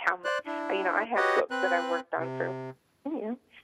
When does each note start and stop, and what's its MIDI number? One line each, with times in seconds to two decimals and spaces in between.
0.25 0.38 72
0.25 0.38 74
0.25 0.38 90
0.46 1.04 62
0.46 1.04 64
1.16 1.39 66
1.16 1.39 67
1.16 1.39 71
1.16 1.39 73
1.16 1.39 75
1.16 1.39 78
1.51 2.00 60
1.51 2.00 71
1.51 2.00 90
2.18 2.70 48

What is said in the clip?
How, mu- you know, I have books that I worked on for, you know,